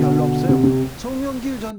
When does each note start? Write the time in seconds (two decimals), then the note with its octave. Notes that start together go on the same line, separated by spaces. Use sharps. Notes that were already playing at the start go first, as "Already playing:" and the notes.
Already playing: B2 D3
0.49 C3
0.64 C3